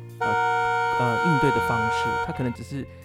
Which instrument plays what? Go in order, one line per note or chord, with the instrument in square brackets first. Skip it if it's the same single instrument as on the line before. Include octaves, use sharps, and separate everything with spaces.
[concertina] A#4 F#5